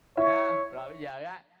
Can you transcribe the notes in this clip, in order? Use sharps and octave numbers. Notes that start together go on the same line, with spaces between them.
E4 C#5 E5